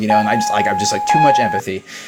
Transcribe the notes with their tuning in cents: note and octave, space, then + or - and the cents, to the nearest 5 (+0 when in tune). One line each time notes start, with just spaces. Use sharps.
G#5 +5
G#5 +10